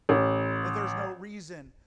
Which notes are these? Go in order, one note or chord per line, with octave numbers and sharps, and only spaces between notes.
A1